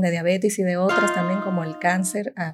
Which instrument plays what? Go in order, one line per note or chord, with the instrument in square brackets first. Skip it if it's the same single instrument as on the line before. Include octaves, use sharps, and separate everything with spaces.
[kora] D#4 F4 F5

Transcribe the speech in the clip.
de diabetes y de otras también como el cáncer,